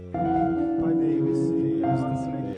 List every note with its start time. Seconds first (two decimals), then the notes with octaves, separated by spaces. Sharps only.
0.14 E3 F5
0.25 F#5
0.35 E3 F5
0.56 D4
0.78 E3
0.99 C#3
1.20 C#3
1.41 E3
1.62 C#3
1.83 C3 F5
2.04 C3
2.26 D#3